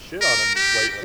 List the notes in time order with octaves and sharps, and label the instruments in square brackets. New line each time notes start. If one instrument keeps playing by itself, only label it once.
[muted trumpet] A#4
G4